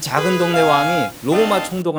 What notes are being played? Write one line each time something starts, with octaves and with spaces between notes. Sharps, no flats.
G#4 B4
C3 F5 G#5
C4 D4 D#4 D#5 F5 A5